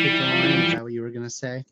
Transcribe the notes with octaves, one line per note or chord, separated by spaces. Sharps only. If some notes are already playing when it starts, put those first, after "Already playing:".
Already playing: E3 G3
E3
F3
E3
F3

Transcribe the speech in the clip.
the drawing. Is that what you were gonna say?